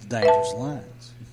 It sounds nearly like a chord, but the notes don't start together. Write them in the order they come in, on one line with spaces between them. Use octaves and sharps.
B4 E5 A5